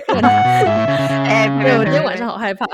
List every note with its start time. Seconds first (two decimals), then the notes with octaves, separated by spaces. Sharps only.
0.14 F#2
0.23 G#2 F#5
0.45 B2
0.66 G#2 E5
0.77 A2
0.88 C#3
0.99 C#3
1.10 C#3
1.86 D#3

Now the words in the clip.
干哎，对我今天晚上好害怕。